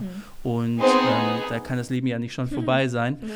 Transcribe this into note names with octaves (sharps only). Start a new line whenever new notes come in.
B3 C4 D#4 G#4 C5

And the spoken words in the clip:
Mhm. Und ähm, da kann das Leben ja nicht schon vorbei sein.